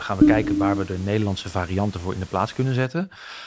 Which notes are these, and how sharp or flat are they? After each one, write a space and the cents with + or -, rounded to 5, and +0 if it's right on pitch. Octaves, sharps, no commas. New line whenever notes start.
D4 +45